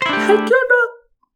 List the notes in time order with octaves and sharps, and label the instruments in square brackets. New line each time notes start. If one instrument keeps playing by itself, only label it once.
[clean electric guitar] C5
E4
D4
G4
A3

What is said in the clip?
Jeg har ikke gjort noget.